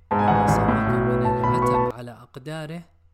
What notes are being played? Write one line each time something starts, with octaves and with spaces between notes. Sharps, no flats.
G#2 A5
G#5
A1 F#5
G#5
A1
A2
B1
B3
A2 A5
B1 B5
B3 C#6
A5